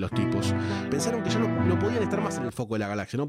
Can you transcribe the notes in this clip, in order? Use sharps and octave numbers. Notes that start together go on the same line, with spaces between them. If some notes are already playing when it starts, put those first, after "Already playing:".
B2 E4
G2 B3
G3
E3
A#2 E4
G2 B3
G3
E3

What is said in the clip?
los tipos, pensaron que ya no, no podían estar más en el foco de la galaxia, no